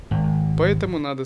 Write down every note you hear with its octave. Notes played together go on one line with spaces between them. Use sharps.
G#1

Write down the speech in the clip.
Поэтому надо